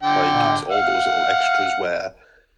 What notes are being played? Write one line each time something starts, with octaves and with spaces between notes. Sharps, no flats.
D3 G5
F5 F#5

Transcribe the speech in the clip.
Like Aye. it's all those little extras where,